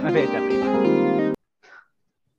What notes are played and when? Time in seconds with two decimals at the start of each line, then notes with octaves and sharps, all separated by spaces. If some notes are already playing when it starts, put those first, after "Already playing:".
Already playing: G#3 C4
0.09 F4
0.16 A#3 D4 G4
0.50 G#3 C4 G4
0.62 G#3 C4
0.67 G#4
0.73 G3 A#3
0.84 D#3 G3 F4
1.19 D#4